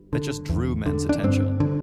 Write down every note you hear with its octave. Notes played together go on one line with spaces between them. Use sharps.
D3
E2
D3
D4
G2 C4
D3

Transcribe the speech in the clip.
that just drew men's attention.